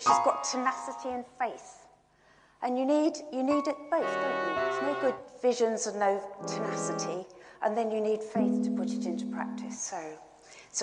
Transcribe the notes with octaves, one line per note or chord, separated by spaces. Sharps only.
F5 G#5 A#5 B5 C#6 D#6
C#6
D#3 G3 C#4 F#4
C3 E5
E3 G3 G#3 C4 C#4 G4
G#3 B3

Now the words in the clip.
she's got tenacity and faith. And you need, you need it both, don't you? It's no good visions and no tenacity, and then you need faith to put it into practice. So it's